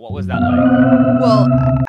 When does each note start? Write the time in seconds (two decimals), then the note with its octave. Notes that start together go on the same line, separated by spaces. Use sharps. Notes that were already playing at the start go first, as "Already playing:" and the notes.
0.10 F#2
0.33 B2 F5
0.49 D#5
0.57 C4
0.65 F#5
0.81 B2 E5
1.04 B2
1.29 C3
1.53 D2